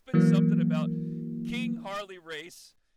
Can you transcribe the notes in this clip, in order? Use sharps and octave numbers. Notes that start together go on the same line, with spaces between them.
E3 F#3 A#3